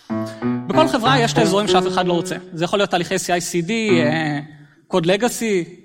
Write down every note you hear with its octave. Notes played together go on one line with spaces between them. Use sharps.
A2
B2
C3
D3
E3
F#3
B2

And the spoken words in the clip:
בכל חברה יש את האזורים שאף אחד לא רוצה. זה יכול להיות תהליכי CI/CD, קוד לגאסי,